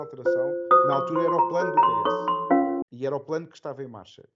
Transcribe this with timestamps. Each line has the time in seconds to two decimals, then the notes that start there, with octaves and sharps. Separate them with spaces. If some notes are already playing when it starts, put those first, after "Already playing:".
Already playing: A#4
0.25 F4 C5
0.71 F#4 C5 D#6
0.92 C#6
1.16 F4 C5 C6
1.28 C6
1.39 A#5
1.60 F#4 A4 C#5
1.77 A#5
1.83 C6
2.05 D#4 A4 C#5 C#6
2.28 C6
2.50 C#4 F4 A#4 C#5 F5